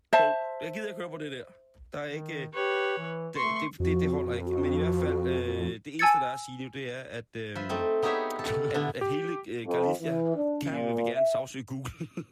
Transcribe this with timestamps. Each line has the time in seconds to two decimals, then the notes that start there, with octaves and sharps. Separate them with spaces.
0.13 C5 E5 A5
2.07 D#3
2.54 G4 B4 C#5
2.98 E3
3.36 A3 C6 C#6
3.80 F2 F#4
4.46 F#4
5.99 G#5 A5 E6 G#6 A6 C#7
7.55 F3 B4 E5
7.69 A3 C4 D#4
8.02 B3 D#4 G4 G#4 C#5 E5
8.39 A4
8.74 D3 B3 D4 E4 C6
9.01 G4
9.67 F2
10.02 E3
10.36 D4
10.71 A#2
11.16 E5